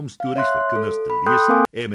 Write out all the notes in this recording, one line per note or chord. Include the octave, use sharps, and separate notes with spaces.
F5
C#5 E5 C6 F#6
A4
B5
A4 G5 C6 D#6 F#6 G6
A#3 C4 A#4 F5 G#5 D6